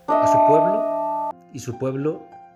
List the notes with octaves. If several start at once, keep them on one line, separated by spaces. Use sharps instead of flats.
D4 D#5 E5